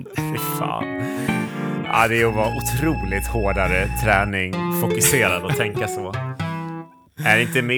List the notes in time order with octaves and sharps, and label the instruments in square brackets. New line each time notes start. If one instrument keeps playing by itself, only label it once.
[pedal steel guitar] D#3
D3 E3 A4 B5 E6
C#4 F#4 D#5
F3 A3 D4 G4 G5
D3 F3 G3 A#3
E3 A4 F#5
[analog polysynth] A#1 G#5 E7
[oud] F3
A4
D4
G#4
F#4
C3
E3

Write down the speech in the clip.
Fy fan. Ja, det är att vara otroligt hårdare träning, fokuserad och tänka så. Är det inte mer...